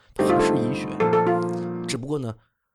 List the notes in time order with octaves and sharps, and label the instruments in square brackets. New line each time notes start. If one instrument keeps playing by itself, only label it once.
[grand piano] G2 D3 A3 C4 D#4 [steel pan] G4
[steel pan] F4
A4
[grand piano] A#2 F3 A#3 [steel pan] A4
[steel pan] A4
F4